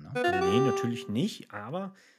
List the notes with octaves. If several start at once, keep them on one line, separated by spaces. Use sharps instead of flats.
B3
F4
F#4
G4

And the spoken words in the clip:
Ne? Ne, natürlich nicht, aber,